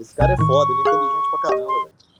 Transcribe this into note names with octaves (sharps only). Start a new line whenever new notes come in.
A#1 C3 G#5 G#6
A2 D#3 C#6
G#4 F5 F#6
G4 D#5
C6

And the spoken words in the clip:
Esse cara é foda, ele é inteligente pra caramba, velho.